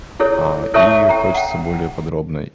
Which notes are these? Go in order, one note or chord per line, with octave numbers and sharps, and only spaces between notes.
E4 G#4 A4 C#5
E4 A4 C#5 E5 A5 C#6
G5 A#5
F#5 G5